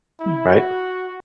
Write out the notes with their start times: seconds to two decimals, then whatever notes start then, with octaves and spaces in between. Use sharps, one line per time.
0.20 E4
0.48 F#4